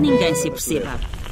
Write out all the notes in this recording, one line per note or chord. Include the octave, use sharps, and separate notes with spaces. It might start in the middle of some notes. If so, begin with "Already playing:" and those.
Already playing: E2 C#3 E3 G3
B4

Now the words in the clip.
ninguém se aperceba.